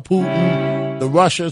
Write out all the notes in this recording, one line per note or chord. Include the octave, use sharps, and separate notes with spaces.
C#3 G3 C#4 E4 G4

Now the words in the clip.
Putin, the Russia